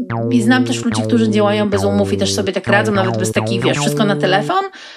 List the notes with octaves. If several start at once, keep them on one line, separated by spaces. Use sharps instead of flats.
A#2
A2
G2
A#2
A2
A2
A#2
A2
A2
A#2
C3
D3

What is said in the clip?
I znam też ludzi, którzy działają bez umów i też sobie tak radzą, nawet bez takich, wiesz, wszystko na telefon.